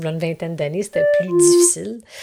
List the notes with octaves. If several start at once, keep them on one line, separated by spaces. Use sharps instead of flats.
D5
F4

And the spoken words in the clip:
A une vingtaine d'années, c'était plus difficile.